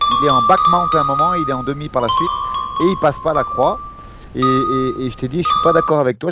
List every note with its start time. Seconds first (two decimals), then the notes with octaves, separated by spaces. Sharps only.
0.01 D6
0.11 C#6
0.29 D6
0.58 D#6
0.65 D6
0.92 D#6
1.19 D#6
2.00 B5
2.09 C6
2.17 C#6
2.27 D6
2.54 C#6
2.76 C#6
2.80 C6
3.35 D6
4.42 D#6
5.45 D#6
5.50 D6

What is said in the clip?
Il est en back mount à un moment, il est en demi par la suite. Et il passe pas la croix. Et, et- et je t'ai dit, je suis pas d'accord avec toi.